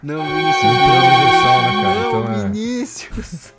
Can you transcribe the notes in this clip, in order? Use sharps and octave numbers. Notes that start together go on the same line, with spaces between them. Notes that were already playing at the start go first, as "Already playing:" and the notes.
F#4 G5 C#6